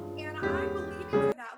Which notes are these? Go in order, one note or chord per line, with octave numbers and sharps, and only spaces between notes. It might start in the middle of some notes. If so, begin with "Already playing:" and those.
Already playing: G2 E3 G#3 C#4 F4
E2 E3 G#3 C#4 G4
C#3 G3 C#4 G#4